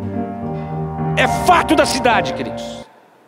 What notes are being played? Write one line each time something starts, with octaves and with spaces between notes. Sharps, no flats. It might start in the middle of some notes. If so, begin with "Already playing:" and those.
Already playing: G2 A#3
A#3
D#2
D#2
D#2
C2 F5 A#5
A#2
F5 A#5
A#2
A#3 C5 F5
A#2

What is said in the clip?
É fato da cidade, queridos.